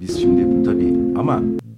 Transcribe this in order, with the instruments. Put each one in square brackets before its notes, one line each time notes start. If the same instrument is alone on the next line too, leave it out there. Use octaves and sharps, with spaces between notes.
[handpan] F4
C4
A3
A3
F4
C4
A3
A3
F4
A3